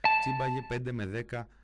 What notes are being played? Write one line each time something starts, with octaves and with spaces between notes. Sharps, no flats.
A5